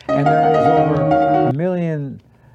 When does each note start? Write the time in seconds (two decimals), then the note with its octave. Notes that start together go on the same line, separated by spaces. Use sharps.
0.08 C#3 D#5
0.25 A#3 F5
0.43 A#3 F#5
0.54 D#5
0.60 C#3
0.66 F5
0.77 D#3 D#5
0.94 D#3 C#5
1.11 D#3 F5
1.22 F5
1.28 D#3
1.34 F#4